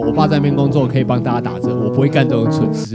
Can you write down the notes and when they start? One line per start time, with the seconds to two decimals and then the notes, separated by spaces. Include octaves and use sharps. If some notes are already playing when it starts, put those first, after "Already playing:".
0.02 D2
0.18 G3
0.35 C#3
0.50 E3
0.67 B1
0.82 B1
0.99 G#3
1.15 E3
1.31 B2
1.47 B3
1.64 B2
1.80 B3
1.96 D#3
2.13 D#3
2.29 C#4
2.46 D#3
2.61 A3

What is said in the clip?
我爸在那边工作可以帮大家打折，我不会干这种蠢事。